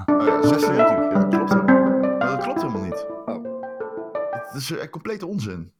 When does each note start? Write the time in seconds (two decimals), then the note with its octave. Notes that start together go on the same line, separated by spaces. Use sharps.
0.08 D4
0.27 A4
0.44 D4
0.63 A4
0.79 E5
0.98 D4
1.15 G3
1.33 E4
1.51 G3
1.68 C4
1.86 G3
2.03 D5
2.21 F5
2.39 G4
2.56 E4
2.75 A4
2.92 D5
3.10 E4
3.28 A#3
3.45 C5
3.63 G5
3.80 A4
3.97 E4
4.15 D5
4.33 G5